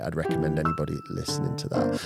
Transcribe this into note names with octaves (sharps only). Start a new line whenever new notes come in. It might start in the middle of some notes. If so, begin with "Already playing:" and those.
E3 G4
E6
D3
G1 A#3 D4 C5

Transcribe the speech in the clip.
I'd recommend anybody listening to that.